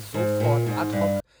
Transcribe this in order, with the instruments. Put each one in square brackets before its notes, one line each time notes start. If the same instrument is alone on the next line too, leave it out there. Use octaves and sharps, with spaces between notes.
[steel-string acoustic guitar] G#2
A#2
G#2
G2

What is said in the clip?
sofort ad hoc